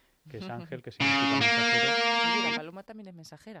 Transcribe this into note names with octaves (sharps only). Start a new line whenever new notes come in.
C#3
A#3